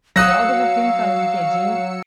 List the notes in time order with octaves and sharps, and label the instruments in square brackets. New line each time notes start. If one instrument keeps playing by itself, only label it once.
[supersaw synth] F#3 E6 C#7 [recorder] F5 [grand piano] D#6 F#6 A#6